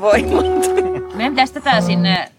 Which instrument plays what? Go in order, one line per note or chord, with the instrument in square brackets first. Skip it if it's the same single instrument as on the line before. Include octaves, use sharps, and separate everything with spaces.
[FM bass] D#2 [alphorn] F#4
[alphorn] A#2 [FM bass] F3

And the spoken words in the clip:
voimat. Meidän pitäisi tätä sinne